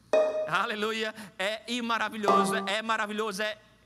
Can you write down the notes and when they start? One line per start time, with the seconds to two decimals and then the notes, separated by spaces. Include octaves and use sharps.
0.13 D#5
2.28 G3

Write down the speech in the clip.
Aleluia, é maravilhoso, é maravilhoso, é